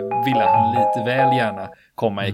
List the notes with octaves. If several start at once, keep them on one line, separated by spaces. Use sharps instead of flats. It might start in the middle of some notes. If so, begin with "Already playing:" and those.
Already playing: G4 B4 E5
G#5
A4 C#5 F5 G#5
A5
G#5
C5 D#5 G5 G#5
B4 E5 G5 G#5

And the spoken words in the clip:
ville han lite väl gärna komma Mm.